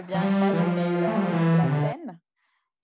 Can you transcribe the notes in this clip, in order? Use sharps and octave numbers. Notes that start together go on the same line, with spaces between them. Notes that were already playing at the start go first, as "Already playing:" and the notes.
F3
G3
E3
F3
A3
G3
F3
E3
C3
D3